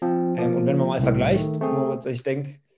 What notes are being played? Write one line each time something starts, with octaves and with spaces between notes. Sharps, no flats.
F3 C4
F3 A#3
C2 A2
D#3 A3
A3 C4 G#4